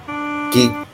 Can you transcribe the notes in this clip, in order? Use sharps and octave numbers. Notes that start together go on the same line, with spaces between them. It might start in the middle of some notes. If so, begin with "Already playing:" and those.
D4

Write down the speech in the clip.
que